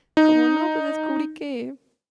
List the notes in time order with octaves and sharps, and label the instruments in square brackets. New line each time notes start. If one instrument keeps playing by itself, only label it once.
[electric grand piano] D#4